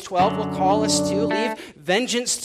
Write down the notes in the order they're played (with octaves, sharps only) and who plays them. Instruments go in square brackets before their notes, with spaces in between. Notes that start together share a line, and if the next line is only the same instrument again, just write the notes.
[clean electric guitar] F#2 D3 F#3
[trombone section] D4
[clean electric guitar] A3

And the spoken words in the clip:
12 will call us to. Leave vengeance